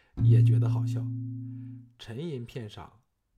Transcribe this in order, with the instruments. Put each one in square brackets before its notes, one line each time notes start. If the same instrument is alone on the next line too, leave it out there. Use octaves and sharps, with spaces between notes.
[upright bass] A#2 C4